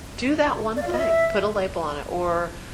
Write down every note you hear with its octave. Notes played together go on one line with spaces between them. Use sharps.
D5
F5
F4
D#5
E5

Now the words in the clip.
do that one thing, put a label on it, or